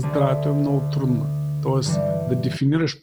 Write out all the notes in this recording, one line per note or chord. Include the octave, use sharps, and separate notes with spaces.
D2 D3 A3
G2 E3 G3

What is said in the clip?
здравето е много трудна. Тоест, да дефинираш